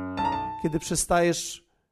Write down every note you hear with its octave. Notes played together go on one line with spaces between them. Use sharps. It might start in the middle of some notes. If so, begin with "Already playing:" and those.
Already playing: F#2
B1 A5
A#5
A5